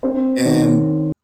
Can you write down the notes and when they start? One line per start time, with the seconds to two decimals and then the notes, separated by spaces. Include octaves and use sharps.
0.03 C4 C5
0.45 D#3 C#5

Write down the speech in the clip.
And